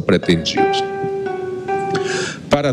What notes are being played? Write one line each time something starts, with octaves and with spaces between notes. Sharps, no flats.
C#5
G4
F#4
G4
F#4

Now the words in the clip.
pretendido. Para